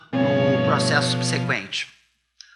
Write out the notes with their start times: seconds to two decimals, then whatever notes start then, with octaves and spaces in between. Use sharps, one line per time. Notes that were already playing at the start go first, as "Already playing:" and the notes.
0.13 G2 B2 F3 A3 C4 C#5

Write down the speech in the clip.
no processo subsequente.